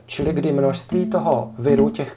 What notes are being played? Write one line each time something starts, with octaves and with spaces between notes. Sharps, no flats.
F#3
F3
A3
A#3
A3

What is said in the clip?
čili kdy množství toho viru, těch